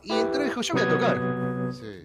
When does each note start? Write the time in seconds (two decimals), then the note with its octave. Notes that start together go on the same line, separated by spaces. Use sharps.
0.10 E4 G4 B4
0.73 C3 F#3 B3 B4 D#6 G#6